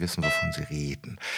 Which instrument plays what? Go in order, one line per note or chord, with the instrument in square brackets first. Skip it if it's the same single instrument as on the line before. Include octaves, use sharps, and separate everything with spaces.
[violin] E5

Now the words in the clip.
wissen, wovon sie reden.